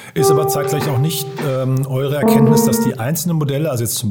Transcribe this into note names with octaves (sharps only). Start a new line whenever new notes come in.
G4
A3 A#3
A#4